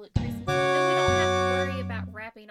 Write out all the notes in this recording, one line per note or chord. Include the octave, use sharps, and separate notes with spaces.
G2 A#3
C#3 F#4 C#5 D6
F#2 B3